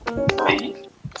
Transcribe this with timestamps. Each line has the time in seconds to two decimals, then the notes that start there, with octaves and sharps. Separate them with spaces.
0.06 A#3
0.17 C#4
0.28 G4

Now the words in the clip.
pays